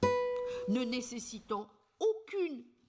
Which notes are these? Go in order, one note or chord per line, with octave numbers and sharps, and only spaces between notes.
B4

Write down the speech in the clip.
ne nécessitant aucune